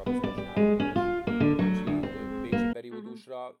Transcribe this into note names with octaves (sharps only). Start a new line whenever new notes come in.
B3
D5
G4
G#3
C#4
F4
A#3
D3
F#3
D2
C4
A#3